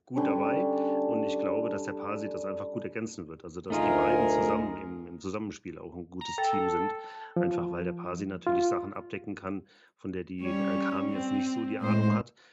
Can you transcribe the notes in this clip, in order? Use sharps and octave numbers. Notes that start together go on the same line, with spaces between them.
D3 G3 C#4 D4
D2 A3 D#4 F4 G#4 A#4
A#5
A4 G5
F3
F4
G3 C#4 C#5
C4
A2 G#3 C5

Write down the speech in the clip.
gut dabei. Und ich glaube, dass der Pasi das einfach gut ergänzen wird. Also dass die beiden zusammen im, im Zusammenspiel auch ein gutes Team sind. Einfach weil der Pasi natürlich Sachen abdecken kann, von der die die äh, Kam jetzt nicht so die Ahnung hat.